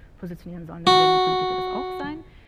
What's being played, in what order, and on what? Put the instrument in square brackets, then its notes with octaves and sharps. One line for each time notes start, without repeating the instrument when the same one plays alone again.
[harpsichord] F#4